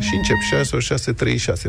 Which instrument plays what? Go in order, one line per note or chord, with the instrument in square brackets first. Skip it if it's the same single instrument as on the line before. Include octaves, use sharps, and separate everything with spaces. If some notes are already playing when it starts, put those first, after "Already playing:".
Already playing: [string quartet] G#3
[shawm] A#5
A#5